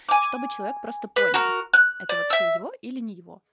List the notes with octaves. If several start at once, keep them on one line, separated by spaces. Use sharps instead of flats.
G#5 D6
B4
F#4 A#4
F#6
D5
E5 E6